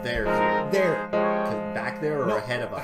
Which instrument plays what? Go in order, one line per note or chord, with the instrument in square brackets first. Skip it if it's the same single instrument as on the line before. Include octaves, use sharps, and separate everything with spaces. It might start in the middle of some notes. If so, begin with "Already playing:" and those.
Already playing: [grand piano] F3 G#3
[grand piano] F3 G#3 [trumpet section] C4 D#4 A#4
[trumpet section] D#4 G#4 C5
[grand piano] F3 G#3 [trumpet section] C#4 G4 C#5 G5